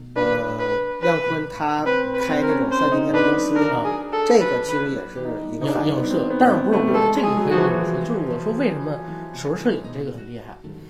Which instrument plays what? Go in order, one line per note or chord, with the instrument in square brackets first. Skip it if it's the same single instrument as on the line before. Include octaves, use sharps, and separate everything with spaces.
[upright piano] D4 [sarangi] B4
[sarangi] B4
B4
[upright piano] C4 [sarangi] B4
[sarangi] B4
[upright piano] C4
[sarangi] A#4
[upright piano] C#4
[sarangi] C5
[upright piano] D#4
[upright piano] D4 [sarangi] B4
[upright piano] D4 [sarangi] A#4
[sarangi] G#4
A4
B4
B4
[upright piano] D#4
D#4
D4
B3
C4
B3
C4
B3
A3
G3
[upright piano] G#3 [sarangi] A4
[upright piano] G#3
[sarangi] G#4
[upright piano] F#3
[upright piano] F3 [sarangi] F#4
[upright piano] E3